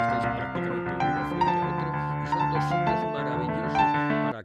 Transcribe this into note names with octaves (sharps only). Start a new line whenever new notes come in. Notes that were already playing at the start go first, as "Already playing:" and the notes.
Already playing: A#2 F5
C2
C2
C2
F3
F3
C2
D3 G5
D2
F3
A#5
F3 A5
D2
D2
D2
D3
D3
A#5
D2 A5
D2 G5
F3 F5
A3 A5
A3
D3
E2
A3
D3
G5
D3 A5
D3
A3